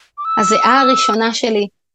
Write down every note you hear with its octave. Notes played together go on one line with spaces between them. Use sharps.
D6
E6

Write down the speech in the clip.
הזיעה הראשונה שלי,